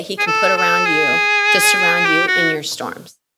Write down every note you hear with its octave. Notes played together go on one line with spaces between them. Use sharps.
G#4
A4
A4
G#4
G4
F#4